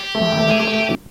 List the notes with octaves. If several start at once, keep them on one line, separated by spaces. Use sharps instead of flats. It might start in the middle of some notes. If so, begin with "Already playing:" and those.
Already playing: G4
A3
A3
G#4
A3 G4
G4